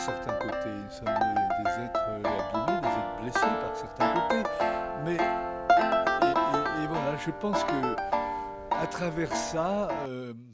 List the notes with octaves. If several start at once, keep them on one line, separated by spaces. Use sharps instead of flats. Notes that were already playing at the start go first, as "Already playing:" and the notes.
Already playing: F3 C4
C5
D5
C5
F3
C4 D5
F3 C4 E5
A5
G5
G5
F5
F3 C4 F5
E5
E3 A#3 D4 D5
D5
E4
F4
E3 A#3 D4 F4
G4
E3 A#3 D4 A4
E3 A#3 D4 A4
A#4
C5
D5
F3 A3 C4
F3 A3 C4
F5
F3 A3 C4
E5
G4
F4
F3 A3 C4 E4
A4
G4
G3 A#3 D4
G3 A#3 D4 E4
F4
A4
G5
G3 A#3 D4 A5
G3 A#3 D4 A#5
E3 A#3 D4
E3 A#3 D4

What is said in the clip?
certains côtés. Nous sommes des êtres abîmés, des êtres blessés par certains côtés. Mais et voilà, je pense que à travers ça, euh,